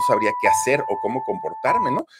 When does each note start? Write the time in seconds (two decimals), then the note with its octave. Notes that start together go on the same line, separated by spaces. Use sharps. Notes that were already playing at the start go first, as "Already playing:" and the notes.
Already playing: B5
0.46 A5
1.68 B5